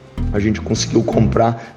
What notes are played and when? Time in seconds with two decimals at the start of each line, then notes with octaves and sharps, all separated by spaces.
0.18 E1
0.36 E2
0.76 A#1
1.12 C2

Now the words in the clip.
a gente conseguiu comprar